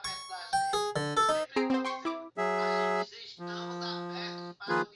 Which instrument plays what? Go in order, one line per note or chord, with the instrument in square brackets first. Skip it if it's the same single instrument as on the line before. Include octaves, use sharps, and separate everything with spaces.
[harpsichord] C#6
G5
G#4
D3
A4
D#4
[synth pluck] C4 G#4 A#5 C7 D7
C4 C5
G5 C6 C#6
E4 D6
[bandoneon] F#3 G#4 E5
F3
D#3 F3 A#3 F4 G#4 B4